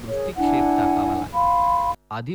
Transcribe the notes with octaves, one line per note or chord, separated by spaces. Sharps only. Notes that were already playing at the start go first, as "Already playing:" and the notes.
G#4 A#4 C#5
D4 E4 F#5 G#5
F5 B5 C6